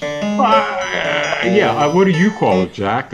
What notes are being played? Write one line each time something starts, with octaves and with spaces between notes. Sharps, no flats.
D3
G#3
C#5
B5
D3
G#5
A#2
B5
A4
F#3